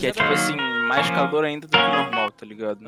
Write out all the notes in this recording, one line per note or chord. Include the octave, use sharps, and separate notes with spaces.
D#3 F#3 A#3 C5
A#4
F3 A#3 C#4
F#3 A#3 C#4 A#4
G#4
F#4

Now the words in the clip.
Que é tipo assim, mais calor ainda do que o normal, tá ligado?